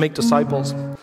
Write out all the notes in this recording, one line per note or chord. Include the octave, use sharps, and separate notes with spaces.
A#3
C#3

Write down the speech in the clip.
make disciples.